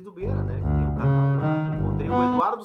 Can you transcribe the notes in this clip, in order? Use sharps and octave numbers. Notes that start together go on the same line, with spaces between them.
G1
D2
C#3
D#3
G1
B3